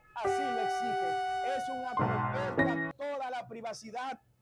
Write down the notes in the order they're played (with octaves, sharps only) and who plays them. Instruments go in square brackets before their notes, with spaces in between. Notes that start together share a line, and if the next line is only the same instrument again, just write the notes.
[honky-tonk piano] G4 [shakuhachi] F#5
[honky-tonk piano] B1 G#2 C6
E3 C#4 A#6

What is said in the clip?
así lo exigen. Es un atropello a toda la privacidad,